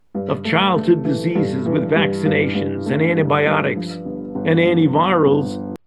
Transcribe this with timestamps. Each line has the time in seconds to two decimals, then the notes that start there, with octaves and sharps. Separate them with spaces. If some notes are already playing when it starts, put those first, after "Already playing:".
0.15 G2
0.45 A3
0.75 A3
1.05 E3
1.35 G2
1.66 E3
1.96 G2
2.25 G2
2.55 G2
2.86 A3
3.15 G2
3.46 G2
3.76 F3
4.05 G1
4.35 G1
4.65 F3
4.96 G1
5.26 G1